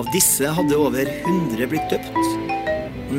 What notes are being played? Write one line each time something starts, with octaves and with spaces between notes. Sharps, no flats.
A5
D4
D5
E4
F#5
E4
G5
D#5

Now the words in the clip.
av disse hadde over 100 blitt døpt, og